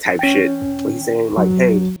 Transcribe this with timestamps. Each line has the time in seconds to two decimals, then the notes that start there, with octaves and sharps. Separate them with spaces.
0.19 C#4 G5
1.37 F#3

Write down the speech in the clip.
type shit. But he's saying like, hey,